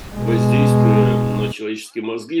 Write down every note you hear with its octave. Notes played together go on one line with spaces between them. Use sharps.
B2 G#3